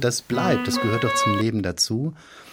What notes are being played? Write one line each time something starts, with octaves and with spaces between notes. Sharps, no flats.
B3
C#5
C#5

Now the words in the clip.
Das bleibt, das gehört doch zum Leben dazu